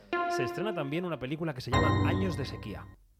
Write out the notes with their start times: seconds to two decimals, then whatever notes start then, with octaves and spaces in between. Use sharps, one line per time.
0.13 F4
1.72 B1 E2 G2 C6 A#6